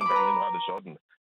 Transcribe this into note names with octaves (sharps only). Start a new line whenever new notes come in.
D6
B5
B4
A#5